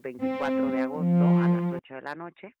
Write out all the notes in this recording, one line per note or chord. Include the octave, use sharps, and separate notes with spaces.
C4
F3